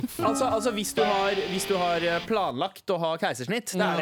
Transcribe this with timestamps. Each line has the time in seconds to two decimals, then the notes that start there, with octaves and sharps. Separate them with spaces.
0.23 C#4 D#5 E5 G5
0.98 F3 A3 G4 D5 F#5 C6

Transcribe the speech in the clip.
Altså, altså hvis, du har, hvis du har eh, planlagt å ha keisersnitt, da er